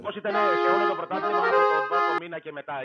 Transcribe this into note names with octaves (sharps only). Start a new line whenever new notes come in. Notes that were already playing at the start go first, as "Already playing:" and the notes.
G4
F4 G#4
D#4 G4
F4 G#4
F4 G#4
G4 A#4
G#4 C5
F4 G#4